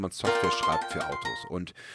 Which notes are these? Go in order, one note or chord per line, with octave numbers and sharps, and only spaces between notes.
F4 A#4 D5 G5
G5
C6
D6
C6
A5
G5
F5
G5
C6
A#5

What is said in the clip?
man Software schreibt für Autos. Und